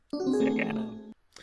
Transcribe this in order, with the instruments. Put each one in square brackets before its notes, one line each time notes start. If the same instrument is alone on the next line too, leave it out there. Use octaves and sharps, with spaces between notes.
[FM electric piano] D4
F#4
C4
G#4
A3